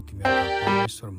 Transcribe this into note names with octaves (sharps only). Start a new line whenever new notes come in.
C4 G4 A#4 D5 G5
G3